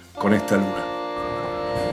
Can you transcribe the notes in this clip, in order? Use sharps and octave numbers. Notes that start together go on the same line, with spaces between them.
F3 A#3 D4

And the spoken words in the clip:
Con esta luna.